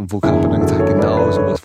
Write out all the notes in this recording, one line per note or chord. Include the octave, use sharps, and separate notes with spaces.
F#1 E2 D3 E4 G#4
F#4 A4
A4 C#5
B4 D5
B4 D5
A4 C#5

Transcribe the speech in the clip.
Und wo Carpenter gesagt hat, genau sowas